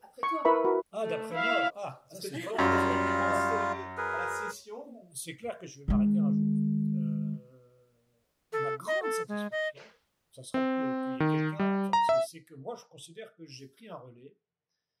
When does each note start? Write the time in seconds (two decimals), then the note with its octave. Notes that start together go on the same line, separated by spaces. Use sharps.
0.23 C#6
0.45 E4 A#4 B4 E5 B5 C#6
0.64 F#4 A#4
0.98 A3
1.32 E4 E5 F5
2.58 F#2 G3 F4 F5
3.97 G#4 A#4 B4
5.88 D#3 G#3
8.53 A4
8.87 D#5
9.02 A4
9.28 G#3
9.52 D#5
10.54 C4
11.20 D#3
11.59 G3
11.93 A#5
12.09 E5